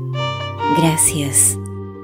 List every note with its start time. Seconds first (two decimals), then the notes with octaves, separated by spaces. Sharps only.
0.16 D5
0.59 A#4